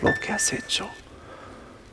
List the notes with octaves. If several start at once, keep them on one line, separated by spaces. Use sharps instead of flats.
A6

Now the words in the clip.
lo que has hecho.